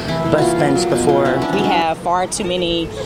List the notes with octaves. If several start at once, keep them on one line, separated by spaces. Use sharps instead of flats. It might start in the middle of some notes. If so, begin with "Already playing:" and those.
Already playing: C3 A3
E3 E4
E3
A#3 F4 F#4
F#3
F#3
B2
F#3 F4
C#4 E4
C#4 D4
C#4
F#3
D4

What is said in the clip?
bus bench before. We have far too many